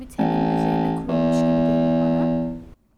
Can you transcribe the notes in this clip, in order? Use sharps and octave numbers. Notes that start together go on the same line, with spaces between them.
A1
E2